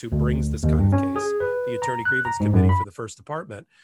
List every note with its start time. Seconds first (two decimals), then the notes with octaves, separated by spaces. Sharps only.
0.12 D2
0.63 D#2
0.79 G2
0.92 C#4
1.16 G#4
1.40 B4
1.82 A#5
2.05 F#6
2.25 A#5
2.40 G#2
2.53 F#2
2.69 B5